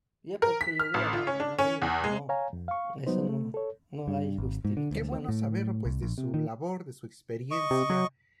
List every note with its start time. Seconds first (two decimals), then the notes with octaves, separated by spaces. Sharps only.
0.42 A#4
0.61 B6
0.80 F6
0.94 A1
1.13 F4
1.27 C#4
1.40 D4
1.59 C#4
1.82 E2
2.04 G#3
2.29 C#5 F5 G#5 A#5
2.53 F2
2.68 F5 C#6
3.07 F#3 G3 B3 D#4 C5
3.29 A3
3.54 A4 C#5
4.08 G2
4.38 G#1
4.65 G#2
4.77 D3
4.91 D2
5.29 A2
5.85 C2
6.02 A#1
6.18 C3
6.34 D#3
7.51 D#5 C#6
7.71 C3
7.90 F#3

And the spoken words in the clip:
Ya porque llovía no, no iba, no. Eso no, no hay justificación. Qué bueno saber pues de su labor, de su experiencia,